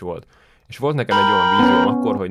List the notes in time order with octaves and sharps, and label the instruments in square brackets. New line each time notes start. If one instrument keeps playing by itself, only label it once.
[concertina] A#4 G5 [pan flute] B5
[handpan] B3 C#4